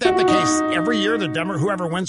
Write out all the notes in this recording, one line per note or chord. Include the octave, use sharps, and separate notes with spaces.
F#4
D#4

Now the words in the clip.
that the case every year? The Demo- whoever wins